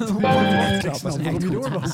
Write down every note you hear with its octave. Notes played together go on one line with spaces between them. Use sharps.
G2 D#3 G3 A3 C5 G5 G#6